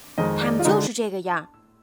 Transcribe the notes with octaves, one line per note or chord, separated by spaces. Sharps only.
F2 D#3 G#3 D#5
D5
F4
D3 G#3 D#4